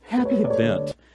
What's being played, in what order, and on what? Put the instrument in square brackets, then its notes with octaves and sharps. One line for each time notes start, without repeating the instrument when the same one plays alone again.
[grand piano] A3 B4
C#5
B4
A3
D5
A4 C#5
D3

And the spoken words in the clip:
Happy event.